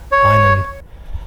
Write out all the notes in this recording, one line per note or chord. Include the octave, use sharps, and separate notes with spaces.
C#5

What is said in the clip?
einen